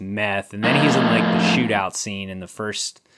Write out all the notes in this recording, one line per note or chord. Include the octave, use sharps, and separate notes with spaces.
F2 A2 A#3 D#4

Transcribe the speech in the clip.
meth and then he's in like the shootout scene in the first